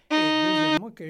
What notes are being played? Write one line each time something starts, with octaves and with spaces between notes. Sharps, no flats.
D#4